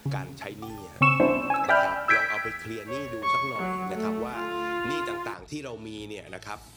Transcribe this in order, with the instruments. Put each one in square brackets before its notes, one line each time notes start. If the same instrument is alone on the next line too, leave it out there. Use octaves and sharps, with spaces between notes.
[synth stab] C#3
C#3 C4 C#4 C#6 E6 E7
G3 B3 C#4 D4 E4 C5
G#5 E6
D5 E5 G5 B5 F6 G6
E6 G6 G#6 B6 D7
[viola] C#5
C#6
F#3
A3
F4